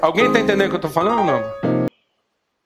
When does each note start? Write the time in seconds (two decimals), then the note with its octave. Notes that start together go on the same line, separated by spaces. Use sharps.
0.20 D#3 G#3 C4 D#6
1.01 D#6
1.09 A#5
1.18 G5
1.27 C#5
1.63 C3 F3 A#3 D#4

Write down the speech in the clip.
Alguém está entendendo o que eu estou falando não?